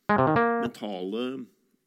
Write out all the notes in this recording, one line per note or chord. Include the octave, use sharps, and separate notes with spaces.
G#3
C3
D#3
A#3